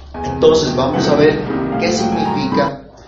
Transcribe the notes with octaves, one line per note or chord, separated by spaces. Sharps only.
E2 G#5
B2 F#3
E2 G5
C3 D#3 F#3 A3 F#5
C2
C3 D#3 G3 A#3
A2 F5
G5
F#5
F#3 A#3 G5
G#5
G2 A#5
D#3 B5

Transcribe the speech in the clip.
Entonces vamos a ver qué significa,